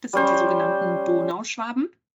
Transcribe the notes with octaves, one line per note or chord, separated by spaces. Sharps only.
G3 C#4 C5